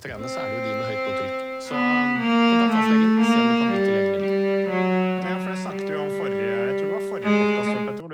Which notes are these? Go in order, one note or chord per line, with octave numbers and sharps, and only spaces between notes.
C4
B3
A#3
A3
A#3
G3
G3
F#3
F#3
G3
G#3